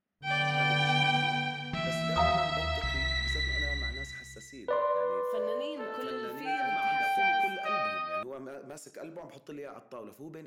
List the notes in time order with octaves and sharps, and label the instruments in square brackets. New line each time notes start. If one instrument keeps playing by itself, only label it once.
[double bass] D3 B3 [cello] D5 G5
[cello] G5
[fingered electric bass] E3 A#3 [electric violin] E5
[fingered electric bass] D#2 [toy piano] F5 A#5 D#6
[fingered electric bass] C2 [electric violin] B6
[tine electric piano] B4 D5 C6
[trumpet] A4
G5
D#5